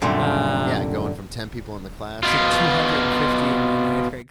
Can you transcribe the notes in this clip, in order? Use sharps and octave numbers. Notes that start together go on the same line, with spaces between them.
F#2 A#2 D3 G3 A3 C4
B2 F4